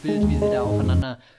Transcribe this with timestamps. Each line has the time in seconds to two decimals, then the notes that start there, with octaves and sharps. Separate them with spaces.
0.08 G#3
0.23 D#2
0.42 G#3
0.65 G#2
0.82 F2